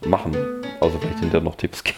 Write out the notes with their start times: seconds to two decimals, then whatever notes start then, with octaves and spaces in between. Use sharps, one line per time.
0.03 A3
0.33 B3
0.63 C#4
0.83 A3
1.02 A3
1.22 G#3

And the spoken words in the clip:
machen. Außer vielleicht hinterher noch Tipps